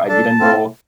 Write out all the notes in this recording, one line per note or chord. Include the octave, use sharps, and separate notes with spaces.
D4 A4 A5
C4 F4 A4